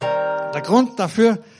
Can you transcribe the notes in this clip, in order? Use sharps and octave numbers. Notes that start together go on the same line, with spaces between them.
D#3 G3 C4 A#4